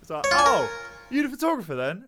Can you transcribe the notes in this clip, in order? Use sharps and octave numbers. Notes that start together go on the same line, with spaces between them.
C#5
F4
G#5
A#4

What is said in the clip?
It's like, oh, you the photographer then?